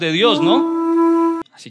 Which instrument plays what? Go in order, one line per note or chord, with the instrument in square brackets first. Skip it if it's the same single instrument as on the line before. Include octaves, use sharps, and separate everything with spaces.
[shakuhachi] D4
E4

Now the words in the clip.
de Dios, ¿no? Así